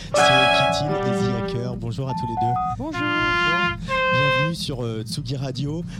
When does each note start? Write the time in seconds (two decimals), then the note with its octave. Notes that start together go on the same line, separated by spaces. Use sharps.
0.14 C#4 D5 E5 F#5 G#5
0.87 G3
2.09 A5
2.37 F#5
2.56 D#6
2.96 F4
3.90 C5